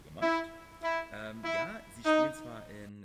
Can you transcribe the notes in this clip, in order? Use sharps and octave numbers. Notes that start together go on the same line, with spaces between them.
E4
E4
E4
D#4